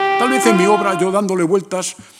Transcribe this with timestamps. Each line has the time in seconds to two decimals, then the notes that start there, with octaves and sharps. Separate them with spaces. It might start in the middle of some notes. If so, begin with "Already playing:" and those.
Already playing: G4
0.45 F4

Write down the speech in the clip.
Tal vez en mi obra, yo dándole vueltas,